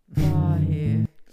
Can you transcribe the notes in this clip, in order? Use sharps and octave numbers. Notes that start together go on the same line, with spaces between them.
F#2 D3 D#3
A2